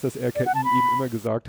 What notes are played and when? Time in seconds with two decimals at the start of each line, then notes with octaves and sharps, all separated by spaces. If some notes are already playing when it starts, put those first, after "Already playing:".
0.35 D5
0.46 F#5
0.55 A5
0.64 B5